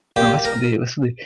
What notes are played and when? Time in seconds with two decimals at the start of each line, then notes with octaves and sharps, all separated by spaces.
0.16 A#2 G4
0.45 A#4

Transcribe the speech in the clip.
Não, vai se fuder, vai se fuder.